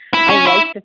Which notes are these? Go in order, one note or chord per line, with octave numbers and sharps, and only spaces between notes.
E4
C#4
E4